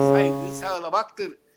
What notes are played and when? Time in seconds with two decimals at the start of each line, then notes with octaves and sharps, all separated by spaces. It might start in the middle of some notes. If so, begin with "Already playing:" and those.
Already playing: C#3